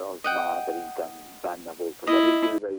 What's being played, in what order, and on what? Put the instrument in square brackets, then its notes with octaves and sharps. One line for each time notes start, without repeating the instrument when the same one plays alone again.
[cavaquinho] D#5 F#5 G5
[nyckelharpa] E4 [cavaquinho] D#5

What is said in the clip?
az már szerintem benne volt az előzőben